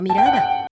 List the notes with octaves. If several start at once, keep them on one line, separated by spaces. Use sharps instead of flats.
A5
G5
F#5
G5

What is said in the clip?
mirada,